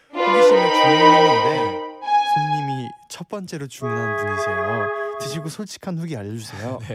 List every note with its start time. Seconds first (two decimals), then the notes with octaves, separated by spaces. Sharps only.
0.15 D4 F4 B4
0.50 D#4 A#4 C5 G5 B5
2.06 G#5
3.82 G#4 E5 C#6 D#6